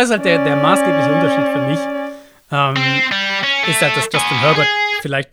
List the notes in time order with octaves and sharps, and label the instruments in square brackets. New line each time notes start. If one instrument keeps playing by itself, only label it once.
[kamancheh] C#4 D5
[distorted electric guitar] C4
G3
C#4
A3
B3 G#5
G#4